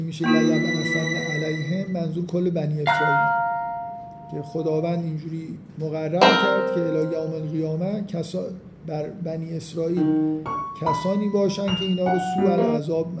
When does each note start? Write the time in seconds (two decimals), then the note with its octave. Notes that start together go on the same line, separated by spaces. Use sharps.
0.24 E3 A#3 D#4 F4 B6
2.87 F5 A#5 F6 F#6
6.21 C4 A#4
9.97 D#3
10.46 C#6
10.86 B5
11.68 F7
12.06 F#5
12.38 G3
12.58 A#3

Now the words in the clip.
میشه لیب اصن علیهم منظور کل بنی اسرائیل که خداوند اینجوری مقرر کرد که الی یوم القیامه کسا بر بنی اسرائیل کسانی باشن که اینا رو سوء العذاب